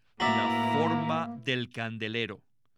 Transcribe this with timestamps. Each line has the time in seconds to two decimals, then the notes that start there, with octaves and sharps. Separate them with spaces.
0.20 A2 A#3 E4 F#4 B4 D5 E5 A#5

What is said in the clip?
la forma del candelero.